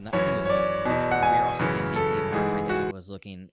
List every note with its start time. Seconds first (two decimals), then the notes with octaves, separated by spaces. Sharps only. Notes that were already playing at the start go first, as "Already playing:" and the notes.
0.13 F#2 E3 C#5
0.45 C#5
0.49 D5
0.86 E2 B2
1.11 F#5
1.23 G#5
1.59 F#2 C#3 E3
1.96 A4
2.33 G#2 E3 G#4
2.70 F#4